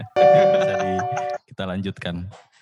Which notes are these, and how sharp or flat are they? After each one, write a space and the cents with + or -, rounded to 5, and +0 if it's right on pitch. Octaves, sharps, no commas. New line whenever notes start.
F#4 +40 D5 +0 F#5 -45